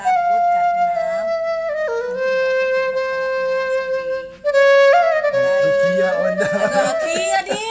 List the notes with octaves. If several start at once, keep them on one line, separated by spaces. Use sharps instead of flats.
F#5
F5
E5
D5
D#5
A#4
B4
C5
C5
D5
C#5
F5
E5
D#5
D5
C#5
D5
D#5
D5
E5
D#5
E5